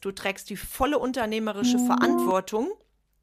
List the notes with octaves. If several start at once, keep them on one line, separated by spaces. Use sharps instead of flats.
B3
F4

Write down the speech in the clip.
Du trägst die volle unternehmerische Verantwortung.